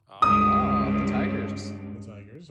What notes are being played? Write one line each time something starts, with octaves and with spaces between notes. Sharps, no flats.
C#2 G2 D#6